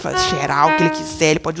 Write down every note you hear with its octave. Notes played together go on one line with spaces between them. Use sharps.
F#4
D#4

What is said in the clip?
fazer, cheirar o que ele quiser, ele pode